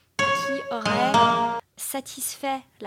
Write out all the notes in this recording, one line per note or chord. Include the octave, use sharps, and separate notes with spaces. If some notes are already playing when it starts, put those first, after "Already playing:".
C#5
G#3
A#3